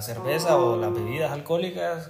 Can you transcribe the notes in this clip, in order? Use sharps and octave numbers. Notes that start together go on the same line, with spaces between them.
F#3
F3
D4
A#3
F3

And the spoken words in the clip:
cerveza o las bebidas alcohólicas